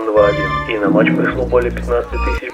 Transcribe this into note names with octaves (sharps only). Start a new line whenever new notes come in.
A1 D2 D5 C6 D6 A6
C3 E3 F3 B3 C#4 D#4
A#1
A#1 A#4 D6 F6 D#7